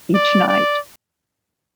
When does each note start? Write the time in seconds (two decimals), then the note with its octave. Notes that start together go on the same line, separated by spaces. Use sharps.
0.15 D5
0.48 D5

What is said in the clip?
each night.